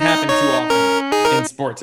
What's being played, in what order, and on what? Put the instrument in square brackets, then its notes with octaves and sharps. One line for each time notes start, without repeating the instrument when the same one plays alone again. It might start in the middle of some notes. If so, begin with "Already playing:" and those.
Already playing: [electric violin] D#4
[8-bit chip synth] D#5
[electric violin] D#4 [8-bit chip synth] C#5
[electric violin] C#4 [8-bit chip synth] A#4
[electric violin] D#4 [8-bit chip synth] G#4
[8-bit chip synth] A#4